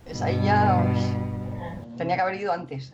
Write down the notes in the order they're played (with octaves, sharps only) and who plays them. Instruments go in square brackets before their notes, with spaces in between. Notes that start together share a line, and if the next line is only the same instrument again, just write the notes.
[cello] G2 B2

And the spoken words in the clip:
Es ahí ya. uy, tenía que haber ido antes.